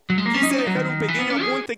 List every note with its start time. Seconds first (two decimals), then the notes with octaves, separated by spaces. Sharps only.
0.10 F#3
0.18 G#3
0.26 A#3
0.34 C#4
0.43 D#4
0.51 C#4
0.58 D#4
0.67 F#3
0.75 D#3
1.08 E3
1.19 B3
1.30 C#4
1.42 G#4